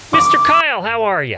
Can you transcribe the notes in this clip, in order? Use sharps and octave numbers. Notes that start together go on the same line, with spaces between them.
D6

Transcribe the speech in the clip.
Mr. Kyle, how are you?